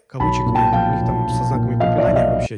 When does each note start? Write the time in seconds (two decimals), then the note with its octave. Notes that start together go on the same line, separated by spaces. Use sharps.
0.20 B1 A5 B5
0.46 A#2
0.55 G5 A5
0.73 F3 F5 G5
1.00 B1
1.27 B1
1.54 A#2
1.80 F3 D#5 F5
1.98 D5 E5
2.07 B1
2.16 D#5 F5